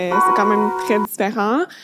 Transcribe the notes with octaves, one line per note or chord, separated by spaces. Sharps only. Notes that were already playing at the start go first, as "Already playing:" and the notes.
F#4 A#4 B4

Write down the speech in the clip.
euh, c'est quand même très différent.